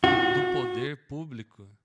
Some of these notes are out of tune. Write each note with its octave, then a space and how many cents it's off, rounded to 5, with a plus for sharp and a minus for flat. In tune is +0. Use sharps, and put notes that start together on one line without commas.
F#4 -30